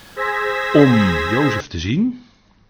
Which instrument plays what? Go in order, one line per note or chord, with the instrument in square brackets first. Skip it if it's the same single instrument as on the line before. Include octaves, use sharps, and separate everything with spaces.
[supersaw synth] G#4 C5 E6 G#6 A#6 B6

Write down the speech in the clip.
om Jozef te zien.